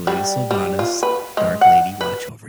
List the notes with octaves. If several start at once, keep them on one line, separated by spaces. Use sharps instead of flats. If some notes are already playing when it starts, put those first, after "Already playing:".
G3
G3
F4
B4
G#3
F#5
B4